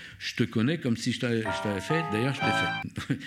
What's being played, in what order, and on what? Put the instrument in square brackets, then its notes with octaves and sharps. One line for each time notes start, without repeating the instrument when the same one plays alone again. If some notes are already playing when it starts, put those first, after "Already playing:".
[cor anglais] G3 [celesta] E5 A#5 F6 [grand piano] G6 A#6
[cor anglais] G#4 [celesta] F5 A5 D#6
[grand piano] A1 C#4 [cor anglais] E4 [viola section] G5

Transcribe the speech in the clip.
je te connais comme si je t'avais fait, d'ailleurs je t'ai fait.